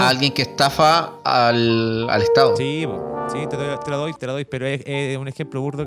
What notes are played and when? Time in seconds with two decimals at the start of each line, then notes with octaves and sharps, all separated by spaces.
0.19 G2 D3 A#3 A#4
2.15 A#4
2.80 D2 C3 A#3 G4
3.12 D4
3.45 D4